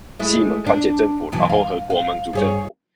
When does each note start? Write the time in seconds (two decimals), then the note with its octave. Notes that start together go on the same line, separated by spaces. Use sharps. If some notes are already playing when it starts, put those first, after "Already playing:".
0.19 G#3 A3 E4
0.66 D4
1.32 F#2 B2 E3
1.50 F5
1.90 F5
2.33 G2 G#4 C#5